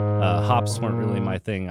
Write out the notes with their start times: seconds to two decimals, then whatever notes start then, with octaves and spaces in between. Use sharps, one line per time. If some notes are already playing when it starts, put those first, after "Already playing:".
Already playing: G#2
0.75 A#2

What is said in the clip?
uh, hops weren't really my thing.